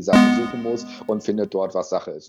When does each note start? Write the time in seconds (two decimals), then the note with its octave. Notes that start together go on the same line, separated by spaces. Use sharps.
0.13 G#3 B3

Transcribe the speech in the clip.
Sachen suchen muss und findet dort, was Sache ist.